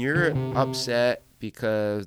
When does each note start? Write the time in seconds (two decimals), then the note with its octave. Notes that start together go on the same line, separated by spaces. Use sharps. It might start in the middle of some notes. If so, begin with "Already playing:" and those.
0.16 D3
0.35 C3
0.54 C3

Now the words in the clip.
you're upset because